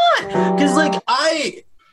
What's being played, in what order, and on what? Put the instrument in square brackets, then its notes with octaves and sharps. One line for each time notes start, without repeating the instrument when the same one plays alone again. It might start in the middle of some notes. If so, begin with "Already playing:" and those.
[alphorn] G3
[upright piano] E3 F#3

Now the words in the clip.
not? Because like I,